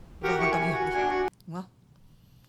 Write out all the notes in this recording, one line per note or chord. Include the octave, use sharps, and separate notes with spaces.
F#4 G4 A#4
E4 G4 C#6
G#5
F#4
D4 F#4 G#5
F#4